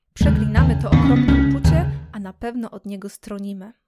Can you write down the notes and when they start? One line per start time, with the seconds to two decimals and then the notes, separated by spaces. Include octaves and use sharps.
0.21 D#2 C#3 G#3
0.57 D#2 C#3
0.92 D#2 C#3 B3
1.05 C#4
1.16 B3
1.28 C#2 C#3 C#4
1.64 D#2 C#3